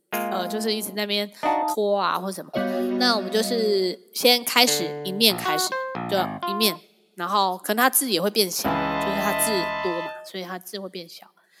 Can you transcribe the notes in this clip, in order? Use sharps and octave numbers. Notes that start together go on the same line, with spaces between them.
G#3 A#3 F4
D4 D#4 F#4 F5 A5
G3 B3 F#4 C#5 D#5 F5
D3
A#1
F#4
C5
A#1
G#1
F4
C#2 C#3 E3 D#5 E5 A5 B5 C6